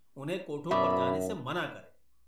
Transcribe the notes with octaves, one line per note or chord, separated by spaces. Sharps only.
F#2 B2 D5 E5 B5